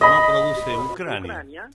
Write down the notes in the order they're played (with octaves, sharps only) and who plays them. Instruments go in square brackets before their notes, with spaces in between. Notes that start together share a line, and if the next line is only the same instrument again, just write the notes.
[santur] D#5 B5